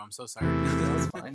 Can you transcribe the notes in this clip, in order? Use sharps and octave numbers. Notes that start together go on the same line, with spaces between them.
E2 C3 E3 A3